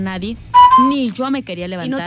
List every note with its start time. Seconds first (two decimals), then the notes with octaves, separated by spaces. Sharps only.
0.54 B5
0.71 C6